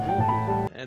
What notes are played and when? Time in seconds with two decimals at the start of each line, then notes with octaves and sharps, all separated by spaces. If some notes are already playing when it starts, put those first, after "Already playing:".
Already playing: A1 E3 F#5
0.09 G5
0.18 A2 A5
0.29 B5
0.47 G3 A5